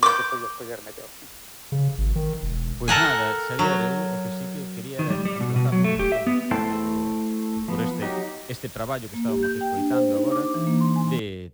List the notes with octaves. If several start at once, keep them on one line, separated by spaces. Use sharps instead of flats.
D6 G6
C#3
G#1
D#3
E1
A4 A#4 F#5 G#5
F#3
D#3
G3
G3
B2
B2
F#3
A3
G4
E5
B3
A3 E4 C5 G5 A5
F3 B3
F#3 D#4 G4
A#3
G4
G6
G5
D4
C5
D#4
D6
E3
A#3
C6
G#5